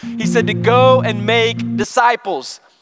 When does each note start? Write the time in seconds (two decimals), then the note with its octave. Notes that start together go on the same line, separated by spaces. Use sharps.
0.03 A#3
0.23 F3
0.41 A#2
0.61 A#2
0.80 A#2
1.00 A#2
1.19 A#2
1.38 A#2
1.57 A#3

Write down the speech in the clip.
he said to go and make disciples disciples,